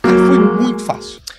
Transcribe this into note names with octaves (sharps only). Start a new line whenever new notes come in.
F#3 A#3
G#3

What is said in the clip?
cara, foi muito fácil.